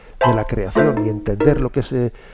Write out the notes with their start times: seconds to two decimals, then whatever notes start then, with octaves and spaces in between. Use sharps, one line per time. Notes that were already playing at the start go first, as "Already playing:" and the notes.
0.21 C5 E5 G#5 A5 B5 C6
0.75 A3 F4 A4 B4 C5 E5
0.97 D#4
1.40 D#4 A#4